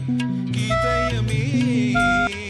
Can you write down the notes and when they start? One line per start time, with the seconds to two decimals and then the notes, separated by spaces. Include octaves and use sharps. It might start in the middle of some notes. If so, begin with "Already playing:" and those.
Already playing: C3
0.08 B3
0.29 F#3
0.50 B2
0.70 B1 E5
0.91 B1
1.12 A#2
1.32 C#3
1.54 B3
1.74 B3
1.95 G1 F5